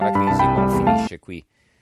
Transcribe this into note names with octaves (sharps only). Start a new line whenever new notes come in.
G3 F5 A5
G2 B5
C2 A5
C2 G5 B5
G3
E2
A3 F5 A5